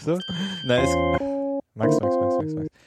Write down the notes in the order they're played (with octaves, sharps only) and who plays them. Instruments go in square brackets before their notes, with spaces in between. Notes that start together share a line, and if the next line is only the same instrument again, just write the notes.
[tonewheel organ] G6
E2 C#4 F4 C5 C6
C#4
D3 D#3 A#3 E4 C5
C4 F4 C5
D#3